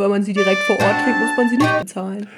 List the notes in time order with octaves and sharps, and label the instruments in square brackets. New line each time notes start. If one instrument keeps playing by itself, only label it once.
[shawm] D5
[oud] C4 D4 F#4 [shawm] A5
[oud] D#4 G4 C#5